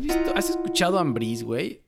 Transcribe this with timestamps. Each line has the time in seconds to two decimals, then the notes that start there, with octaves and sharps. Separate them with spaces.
0.09 E4 F4 D#5 F#5 A#5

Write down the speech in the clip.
visto, has escuchado a Ambriz, güey.